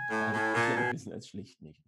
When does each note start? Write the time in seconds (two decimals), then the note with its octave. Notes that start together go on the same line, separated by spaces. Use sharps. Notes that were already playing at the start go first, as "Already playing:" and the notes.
Already playing: G#5
0.10 A2
0.32 A2
0.54 A#2
0.65 A5
0.75 B2 G#5